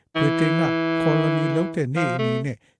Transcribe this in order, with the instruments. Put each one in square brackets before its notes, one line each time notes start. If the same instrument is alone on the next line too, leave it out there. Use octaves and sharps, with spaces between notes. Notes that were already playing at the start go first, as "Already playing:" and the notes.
[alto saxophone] E3
F3
A3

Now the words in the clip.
ဗြိတိန်ကကော်လိုနီလုပ်တဲ့နေ့အနေနဲ့